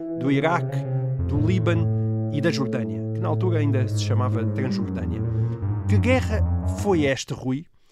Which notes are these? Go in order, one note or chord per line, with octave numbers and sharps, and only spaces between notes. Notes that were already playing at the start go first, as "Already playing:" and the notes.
Already playing: E3
C3
C#3
C3
C#3
C3
F2
A2
A2
G#2
A2
G#2
G2
F#2
E2
A2
A#2
A2
A#2
G2
G#2
G2
F#2
F2
E2
F2
F#2
G#2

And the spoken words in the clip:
do Iraque, do Líbano e da Jordânia, que na altura ainda se chamava Transjordânia. Que guerra foi esta, Rui?